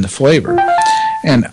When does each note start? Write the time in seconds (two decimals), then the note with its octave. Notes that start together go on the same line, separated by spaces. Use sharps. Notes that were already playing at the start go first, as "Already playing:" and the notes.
0.48 F4
0.58 G5
0.68 F5
0.78 A5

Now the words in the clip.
the flavor. And